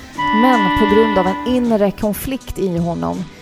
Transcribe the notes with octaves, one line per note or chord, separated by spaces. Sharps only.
D4 B5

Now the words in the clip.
Men på grund av en inre konflikt i honom